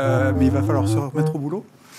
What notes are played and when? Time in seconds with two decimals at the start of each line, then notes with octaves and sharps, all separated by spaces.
0.03 A#2
0.19 G2
0.35 F2
0.51 G2
0.67 A2
0.77 G2
0.88 A2
1.15 D#3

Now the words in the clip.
mais il va falloir se remettre au boulot.